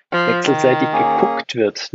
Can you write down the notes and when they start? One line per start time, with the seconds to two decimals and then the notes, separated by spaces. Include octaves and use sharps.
0.12 F3
0.44 D#3
0.93 A#3 C#4 G#4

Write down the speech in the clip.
wechselseitig geguckt wird.